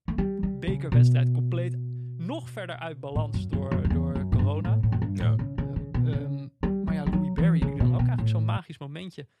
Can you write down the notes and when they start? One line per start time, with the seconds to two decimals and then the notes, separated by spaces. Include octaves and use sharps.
0.08 A3
0.18 G3
0.43 G3
0.67 C#3
0.92 B2
3.15 A2
3.34 F#2
3.53 F#2
3.71 F#2
3.85 F#2
3.90 E2
4.15 F#2
4.32 A2
4.39 G2
4.65 A2
4.83 A2
4.92 F#2
5.02 G2
5.20 A2
5.39 C#3
5.58 C#3
5.76 C#3
5.94 B2
6.13 C#3
6.63 G3
6.88 F#3
7.07 G3
7.13 F#3
7.38 E3
7.62 C#3
7.80 B2
7.99 B2
8.18 A2